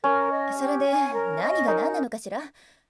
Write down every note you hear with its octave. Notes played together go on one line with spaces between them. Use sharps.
C#4 A#4
D#5
G4
G#5
A#4
D#5
D#4 A#4